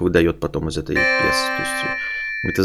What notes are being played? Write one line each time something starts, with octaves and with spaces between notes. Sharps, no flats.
C4 C5 D5 A6 A#6 D7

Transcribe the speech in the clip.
выдает потом из этой пес. То есть это